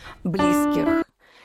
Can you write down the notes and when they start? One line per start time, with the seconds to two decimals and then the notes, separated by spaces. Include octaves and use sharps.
0.39 D4
0.86 E4